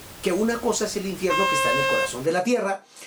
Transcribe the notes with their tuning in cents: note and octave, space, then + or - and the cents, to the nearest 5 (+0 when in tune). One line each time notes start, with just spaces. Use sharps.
C5 +30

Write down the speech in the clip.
que una cosa es el infierno que está en el corazón de la tierra,